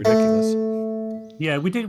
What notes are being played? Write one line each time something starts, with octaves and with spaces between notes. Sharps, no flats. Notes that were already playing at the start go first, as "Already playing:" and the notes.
A3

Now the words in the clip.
ridiculous. Yeah, we did.